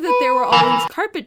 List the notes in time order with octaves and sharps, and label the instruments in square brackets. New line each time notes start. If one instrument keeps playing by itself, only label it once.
[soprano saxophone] B4
[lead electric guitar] E3 [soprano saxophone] A#4